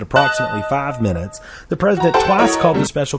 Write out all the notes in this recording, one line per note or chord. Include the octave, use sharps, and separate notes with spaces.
D#5 A5 F#6
F#4 A#5
G4 A4 C5 F#5 G5 A5
E4 F#4 A4 A#4 C#5 D#5
C3 G3 A3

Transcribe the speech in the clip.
approximately five minutes, the president twice called the special